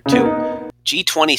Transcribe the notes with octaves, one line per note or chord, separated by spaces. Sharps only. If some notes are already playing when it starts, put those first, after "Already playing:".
C#3
B3
A#3
D#4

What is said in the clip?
too. G20